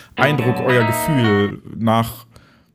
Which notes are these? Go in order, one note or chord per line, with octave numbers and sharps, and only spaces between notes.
A#2 D3 B3
B2 D3 F#3
G3 E4 B4 D#5
A#3 D#4 E5
F#4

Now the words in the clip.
Eindruck, euer Gefühl nach